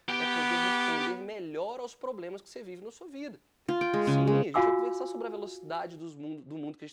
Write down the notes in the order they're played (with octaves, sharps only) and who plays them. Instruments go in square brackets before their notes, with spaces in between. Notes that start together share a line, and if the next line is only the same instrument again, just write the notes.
[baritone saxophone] B3 [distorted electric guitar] G4 G5
[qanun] F4
G5
G#3
C#3
G#3
[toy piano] F4 F#4 F5 G#5 D6 E6